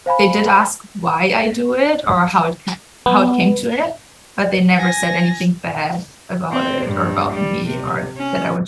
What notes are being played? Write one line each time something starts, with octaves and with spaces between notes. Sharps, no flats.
C5 F5 G#5 B5
B3
G#5 A#6
C4
G2
G3
C3
C#4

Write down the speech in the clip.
They did ask why I do it or how it how it came to it, but they never said anything bad about it or about me or that I would